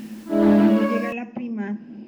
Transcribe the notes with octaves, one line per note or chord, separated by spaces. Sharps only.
G#3 D4 E4
C#5